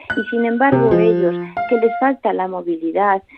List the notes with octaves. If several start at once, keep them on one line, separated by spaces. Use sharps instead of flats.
F#6
C3
F3
F5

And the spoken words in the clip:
Y sin embargo ellos, que les falta la movilidad,